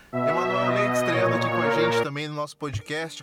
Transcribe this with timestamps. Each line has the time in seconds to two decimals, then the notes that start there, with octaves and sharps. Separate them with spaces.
0.12 B2 E5
0.62 B2 D#5
1.13 A#2 C#5
1.63 A#2 A#4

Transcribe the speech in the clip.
Emanuel Leite estreando aqui com a gente também no nosso podcast.